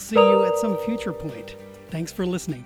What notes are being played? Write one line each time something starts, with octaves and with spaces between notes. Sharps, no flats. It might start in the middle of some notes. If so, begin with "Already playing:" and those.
A#4 B4 D5 A#5 D#6 F7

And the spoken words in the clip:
see you at some future point. Thanks for listening